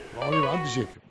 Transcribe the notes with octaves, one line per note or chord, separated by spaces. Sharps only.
D5
C#5
B4
F#4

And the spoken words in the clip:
Ba, hori ba, antizik.